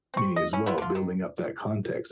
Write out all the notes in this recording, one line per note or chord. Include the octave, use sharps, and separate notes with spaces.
C4 C#6
D#5
C#4 E4
B3 E4 F4
D3 F4
D#3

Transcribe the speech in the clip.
meaning as well, building up that context.